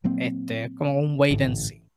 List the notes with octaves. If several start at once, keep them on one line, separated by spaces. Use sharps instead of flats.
A#2 F#3 A#3 C4
A1 G#2 D3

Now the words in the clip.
este es como un wait and see.